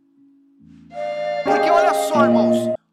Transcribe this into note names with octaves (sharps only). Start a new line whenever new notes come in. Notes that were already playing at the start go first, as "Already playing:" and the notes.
D5 F5
C#4 G4 G#4 D#5
A#2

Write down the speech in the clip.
porque olha só, irmãos,